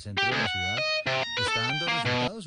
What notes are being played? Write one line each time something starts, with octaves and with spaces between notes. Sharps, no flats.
G4
D2
F#5
D#5
C3
A#5
B4
A4
G5
A#3
B2